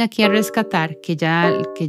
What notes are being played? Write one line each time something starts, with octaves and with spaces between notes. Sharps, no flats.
D4 G4 A#4 D5
D4 G4 C5 D#5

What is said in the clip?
aquí a rescatar, que ya, que